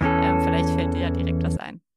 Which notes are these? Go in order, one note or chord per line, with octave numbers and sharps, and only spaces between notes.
E2 E3 C#4 A4